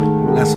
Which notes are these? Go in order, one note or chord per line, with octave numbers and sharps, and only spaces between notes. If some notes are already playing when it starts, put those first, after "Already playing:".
Already playing: G#2 D#3 A3
G#2 D#3 A3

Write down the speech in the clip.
unas-